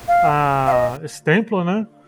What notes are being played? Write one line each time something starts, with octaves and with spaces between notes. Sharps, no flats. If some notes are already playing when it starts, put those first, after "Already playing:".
F5
F5
D#5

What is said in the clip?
a, esse templo, né?